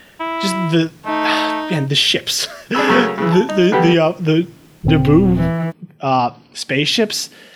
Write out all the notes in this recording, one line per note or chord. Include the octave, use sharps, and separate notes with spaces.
E4
A3 D#4
D4 G#4 B5 E6
C#3 F#3 A3 C#4 A#4
C#3 E3
A5
D#4
D3 G3 B3 G4
D#1 A#2 C4
E3